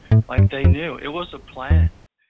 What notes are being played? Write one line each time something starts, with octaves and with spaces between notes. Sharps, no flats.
A2
G2
F2
E2